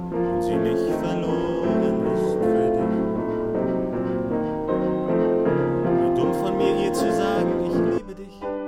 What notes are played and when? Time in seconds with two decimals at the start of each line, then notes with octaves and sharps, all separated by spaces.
0.11 F3 A#3 F4
0.49 F3 A3 C#4
0.88 D#3 A3 C4 D#4
1.26 F3 A#3 C#4
1.63 A2 F#3 A3 C4
2.01 D#3 F#3 A3
2.40 A2 A3 C4 F4
2.78 A2 F#3 A3 C4
3.16 A#2 A3 D#4
3.54 C3 F#3 C4 D#4
3.92 A#2 F#3 C4
4.30 D#3 A#3 D#4
4.69 D#3 F#3 C4 D#4
5.06 F3 A3 C4 D#4
5.45 C#3 F3 A#3 D#4
5.83 C3 F3 C4 F4
6.21 D#3 A#3 F4
6.59 D#3 A#3 C#4 F4
6.97 A#2 A3 C#4 F4
7.35 F3 C4 D#4
7.73 A#2 F3 A3 C#4